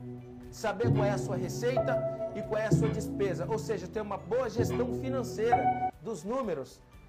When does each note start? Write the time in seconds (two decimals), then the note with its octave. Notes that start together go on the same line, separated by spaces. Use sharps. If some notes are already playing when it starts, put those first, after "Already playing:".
Already playing: B2
0.83 C#2 B2
1.77 E5
2.71 E2 C#3 E3
4.58 E2 B2
5.52 F#5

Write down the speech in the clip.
saber qual é a sua receita e qual é a sua despesa. Ou seja, ter uma boa gestão financeira dos números.